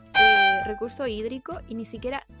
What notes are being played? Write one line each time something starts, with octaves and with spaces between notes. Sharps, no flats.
G5